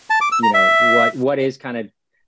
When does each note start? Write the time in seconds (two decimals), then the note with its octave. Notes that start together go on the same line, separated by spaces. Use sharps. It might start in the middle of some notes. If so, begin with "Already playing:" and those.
0.10 A5
0.21 D6
0.32 E6
0.43 A#5
0.54 E5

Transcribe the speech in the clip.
you know, what what is kind of